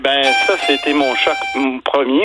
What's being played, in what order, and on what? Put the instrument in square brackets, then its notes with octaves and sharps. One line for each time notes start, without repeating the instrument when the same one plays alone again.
[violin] G5
F5
G5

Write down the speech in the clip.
ben ça, c'était mon choc premier.